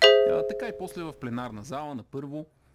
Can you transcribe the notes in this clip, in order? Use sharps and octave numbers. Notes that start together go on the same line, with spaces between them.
G#4 C5 E5